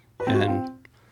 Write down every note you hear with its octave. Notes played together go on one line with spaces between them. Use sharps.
B4
C4
F#4
F4
C4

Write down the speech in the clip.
and